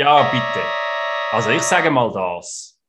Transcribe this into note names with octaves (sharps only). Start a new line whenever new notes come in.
C#5 D5 E5 A#5 D#6